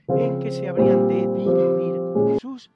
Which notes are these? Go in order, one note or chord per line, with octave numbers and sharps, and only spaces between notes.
C#3 F3 C4 F4
A#2 G3 C4
F3 C4 G4
A#2 G#3 C#4